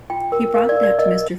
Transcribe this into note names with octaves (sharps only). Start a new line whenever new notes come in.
F4 G5
A#4
A#4 F5
D5
A#4
D5
A#4 D#5